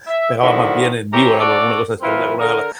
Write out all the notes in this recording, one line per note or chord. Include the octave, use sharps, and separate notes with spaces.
E5
D3 D#3 F3 D4 E4 F#4
E3 C4 G4 A#4 C#5
D4 F#4 A4 C#5 D5
F#2 E3 C4 E4 F4
D3 A#4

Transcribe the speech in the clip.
pegaba más bien en vivo, era por alguna cosa de alguna de,